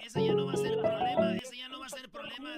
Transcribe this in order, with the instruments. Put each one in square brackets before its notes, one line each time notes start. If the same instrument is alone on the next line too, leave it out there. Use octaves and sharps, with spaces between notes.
[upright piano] C#3 F#3 A4
G#4
G#4
A4
E5
F#5
A2 F#3 E5